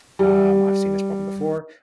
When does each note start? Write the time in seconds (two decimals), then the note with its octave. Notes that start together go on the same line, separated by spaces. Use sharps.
0.19 G3